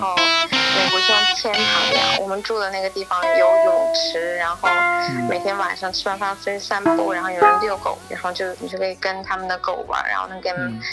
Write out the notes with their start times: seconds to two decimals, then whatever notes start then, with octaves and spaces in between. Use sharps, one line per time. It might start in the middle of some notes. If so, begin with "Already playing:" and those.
0.18 E4
0.53 C4 A#4
0.88 F#4
1.54 C5 F#5
1.92 C#5 G5
3.22 E4
4.65 F4 F5
6.86 E4
7.42 G#4